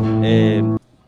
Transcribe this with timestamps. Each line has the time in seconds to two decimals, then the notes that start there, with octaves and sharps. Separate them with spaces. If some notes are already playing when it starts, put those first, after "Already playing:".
Already playing: A2
0.27 E3